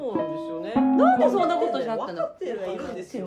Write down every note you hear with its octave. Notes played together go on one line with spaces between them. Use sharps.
E4 D#5
A3 C4 A#4 C#5 F#5 G#5
B3
G#4 D5 E5 F5